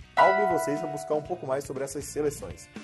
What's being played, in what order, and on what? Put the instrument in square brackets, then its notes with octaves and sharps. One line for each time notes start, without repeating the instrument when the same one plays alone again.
[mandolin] E5 F#5 B5 F6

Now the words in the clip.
algo em vocês para buscar um pouco mais sobre essas seleções.